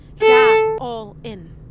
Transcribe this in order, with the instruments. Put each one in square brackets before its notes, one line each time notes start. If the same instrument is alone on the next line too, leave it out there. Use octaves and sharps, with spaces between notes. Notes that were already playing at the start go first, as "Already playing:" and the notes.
[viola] A4